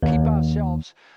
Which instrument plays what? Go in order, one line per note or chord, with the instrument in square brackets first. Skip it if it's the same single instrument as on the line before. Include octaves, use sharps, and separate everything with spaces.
[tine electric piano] D#2